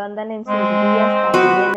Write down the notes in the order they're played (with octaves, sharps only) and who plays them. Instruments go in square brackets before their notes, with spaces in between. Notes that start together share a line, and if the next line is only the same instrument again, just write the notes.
[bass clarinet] G#3 [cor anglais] C4
[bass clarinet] B3 [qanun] F#4 B4